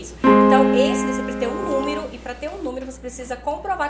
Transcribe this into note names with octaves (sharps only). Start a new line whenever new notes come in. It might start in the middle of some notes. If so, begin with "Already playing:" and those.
G#3 C4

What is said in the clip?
Isso. Então, esse você precisa ter um número, e para ter um número, você precisa comprovar